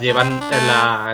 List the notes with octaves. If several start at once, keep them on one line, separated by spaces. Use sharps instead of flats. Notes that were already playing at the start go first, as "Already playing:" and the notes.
A3
C4
C4
D4
A3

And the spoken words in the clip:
llevan la,